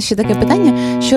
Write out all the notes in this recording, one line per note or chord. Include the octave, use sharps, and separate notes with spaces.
B2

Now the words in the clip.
ще таке питання: що